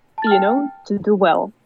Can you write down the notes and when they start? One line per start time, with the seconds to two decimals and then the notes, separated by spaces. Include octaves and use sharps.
0.18 A5
0.22 A6
0.27 F6
0.31 G5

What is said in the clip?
you know, to do well.